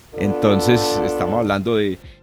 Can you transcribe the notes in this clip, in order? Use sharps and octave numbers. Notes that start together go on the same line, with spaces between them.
B3 D4 F4 A4